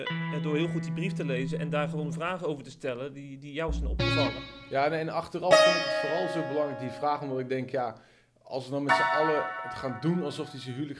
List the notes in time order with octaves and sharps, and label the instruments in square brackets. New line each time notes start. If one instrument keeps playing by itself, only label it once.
[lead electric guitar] E3 B4
[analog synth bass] A#1
[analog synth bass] A#2 [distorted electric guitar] C#4
[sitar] C#4 D#5
[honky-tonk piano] E5 F#5 A#5 C#6 A6